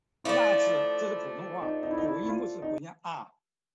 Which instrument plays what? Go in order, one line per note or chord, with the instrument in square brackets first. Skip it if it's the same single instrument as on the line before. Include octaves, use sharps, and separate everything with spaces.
[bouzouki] F3 A3 D4 [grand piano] E4
[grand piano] D#4
D#4
E4
D#4
E4
E4
F4
D#4